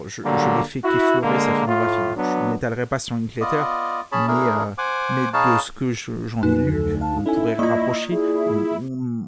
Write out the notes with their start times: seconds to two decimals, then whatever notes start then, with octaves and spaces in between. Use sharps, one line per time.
0.25 D3 F#3 G3 A#3
0.84 E4 F#4
1.23 D3 G#3 A#3
1.67 A2 F4
2.17 F#3 B3 D4
3.41 B3 F4 D5 D#5
4.12 C#4 G#4 C#5 A5 B5
4.27 A3 D4 E4 G#4 A#4
4.78 C5 F#5 G#5 D6
5.33 D#4 G#4 B4 C#5 F5 A5
6.43 F2 F#3 D#4 F#4 B4
6.72 D2 A4
7.01 F5 A5
7.26 C#4 D#4 E4 A4 G#5
7.59 A#3 F4 D5 D#5 D#6
8.11 E4 G#4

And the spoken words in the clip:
Je, je n'ai fait qu'effleurer sa filmographie. Donc je m'étalerai pas sur Linklater. Mais euh, mais de ce que j'en ai lu, on pourrait rapprocher. On, on,